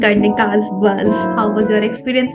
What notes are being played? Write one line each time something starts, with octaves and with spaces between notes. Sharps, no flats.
B3 D#4
F#3 A#3 E4 C5
B4